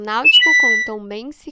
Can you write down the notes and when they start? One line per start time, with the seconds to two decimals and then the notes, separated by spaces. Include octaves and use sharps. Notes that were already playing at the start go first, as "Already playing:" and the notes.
0.25 E7
0.33 F#7
0.41 B6